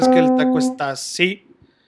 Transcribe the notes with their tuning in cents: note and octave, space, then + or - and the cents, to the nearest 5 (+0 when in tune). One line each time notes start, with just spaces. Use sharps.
C4 -40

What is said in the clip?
es que el taco está así